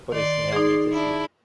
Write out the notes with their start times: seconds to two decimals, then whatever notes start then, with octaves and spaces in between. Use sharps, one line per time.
0.12 D#3 D5 C6
0.53 D#4 G#4
0.92 D4 E4